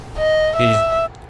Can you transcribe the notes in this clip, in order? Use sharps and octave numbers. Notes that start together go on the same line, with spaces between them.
D#5
E5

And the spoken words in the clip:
He's